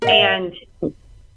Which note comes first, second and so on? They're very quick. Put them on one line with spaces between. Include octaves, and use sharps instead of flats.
A#4 D#5 F#5 E5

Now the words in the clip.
And